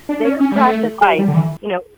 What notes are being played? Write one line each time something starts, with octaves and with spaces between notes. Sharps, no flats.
D4
C#4
C#4
G3
A3
G3
D3
E3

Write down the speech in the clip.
They are practicing, Right. you know,